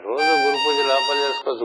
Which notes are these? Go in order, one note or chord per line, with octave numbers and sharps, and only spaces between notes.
G5
A#5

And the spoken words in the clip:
రోజు గురు పూజ లోపల చేసుకోవచ్చు.